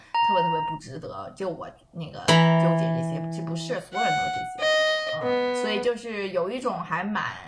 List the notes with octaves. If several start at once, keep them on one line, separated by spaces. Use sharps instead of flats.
A#5
E3 A#5 B5
F#5
D#5
B3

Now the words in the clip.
特别特别不值得，就我那个纠结这些，其实不是所有人都是这些，嗯，所以就是有一种还蛮